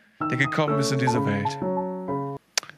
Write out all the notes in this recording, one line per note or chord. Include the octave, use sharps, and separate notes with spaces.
D#3 E6
D#6
A3 C#4 E6
A5
C#3 B5
A5
F#3 C#4
A5
C#3 B5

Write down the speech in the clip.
der gekommen ist in diese Welt.